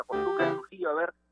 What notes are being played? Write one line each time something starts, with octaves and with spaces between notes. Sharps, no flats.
D2 G4
C#3 E3 B3 E4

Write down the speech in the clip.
acostumbra en Trujillo a ver